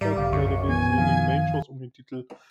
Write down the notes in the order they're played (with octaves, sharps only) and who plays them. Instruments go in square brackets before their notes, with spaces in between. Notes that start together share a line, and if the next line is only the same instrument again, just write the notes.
[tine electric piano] G#2 [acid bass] G3 [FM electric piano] D5 E5 A#5
[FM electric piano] B1 [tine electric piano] D3 F5 D6
[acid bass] F#2 [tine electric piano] C#6
[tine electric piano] B2 E3 B3 [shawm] G#5
[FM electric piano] D#3 F3 [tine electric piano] F5